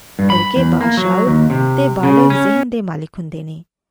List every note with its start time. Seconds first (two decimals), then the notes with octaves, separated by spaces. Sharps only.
0.19 G2
0.30 B5
0.56 E2
0.81 A#3
0.97 F#3
1.27 D#2
1.50 C3
2.03 C#3
2.30 C#4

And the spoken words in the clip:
ਬਲਕਿ ਬਾਸ਼ਾਉਰ ਤੇ ਬਾਲਗ ਜ਼ਿਹਨ ਦੇ ਮਾਲਿਕ ਹੁੰਦੇ ਨੇ।